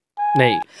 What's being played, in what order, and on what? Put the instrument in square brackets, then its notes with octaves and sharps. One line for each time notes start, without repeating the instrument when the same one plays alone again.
[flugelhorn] G#5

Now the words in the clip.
Nee.